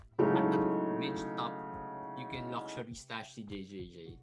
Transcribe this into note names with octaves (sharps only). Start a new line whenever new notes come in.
A2 C#3 F#3 G#3 A3 D#4